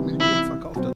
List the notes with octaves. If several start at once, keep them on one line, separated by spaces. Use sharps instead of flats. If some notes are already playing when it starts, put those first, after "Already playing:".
Already playing: C3 E3 G3 B3 D#4
E4
B2 F#3 C4